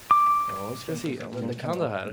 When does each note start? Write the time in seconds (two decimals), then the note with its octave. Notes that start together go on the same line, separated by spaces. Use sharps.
0.11 D6